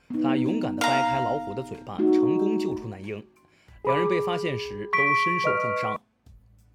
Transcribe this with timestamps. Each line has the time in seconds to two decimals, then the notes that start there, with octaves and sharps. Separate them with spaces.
0.10 B3 D#4
0.81 F5 A#5
1.98 A3 D#4 F#4
3.85 G#4 B5 D6
4.93 C#6 B6 D7
5.44 B4 D#5 F6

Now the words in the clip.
他勇敢地掰开老虎的嘴巴，成功救出男婴。两人被发现时都身受重伤。